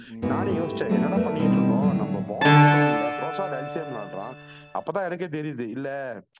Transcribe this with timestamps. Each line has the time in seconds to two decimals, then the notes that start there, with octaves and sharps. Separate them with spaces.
0.22 G#2 C#3 A#3 B3 E4 F#4
0.49 A3 E4 G4
0.89 F#3 A3 B3 D4 F#4
1.15 A3 A#4 B4 D5
1.39 B2 D#3 G3 C4 E4
1.81 A2 D3 F#3
2.41 D3 A5